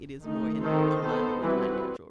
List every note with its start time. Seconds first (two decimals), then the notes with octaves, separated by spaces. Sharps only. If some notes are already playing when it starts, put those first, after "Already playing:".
0.23 D#3 A3 D#4
0.62 D#3 C4 D#4 A4 C5
1.02 B3 D#4 A4 C5
1.41 E3 G3 C4 F#4 B4